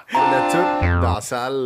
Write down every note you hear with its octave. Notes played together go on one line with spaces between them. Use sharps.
C4 D4 F4 A5 A#5
F2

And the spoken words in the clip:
On a tout dans la salle.